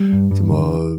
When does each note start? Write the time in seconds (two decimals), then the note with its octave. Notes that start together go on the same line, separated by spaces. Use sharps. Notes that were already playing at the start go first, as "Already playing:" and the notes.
Already playing: G3
0.13 G2
0.31 G2
0.51 D3